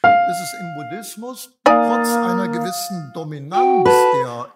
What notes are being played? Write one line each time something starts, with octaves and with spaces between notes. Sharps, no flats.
F5
A#3 D#4 D5 F5 G#5 D#6 A6
F#4 G5
B4 A5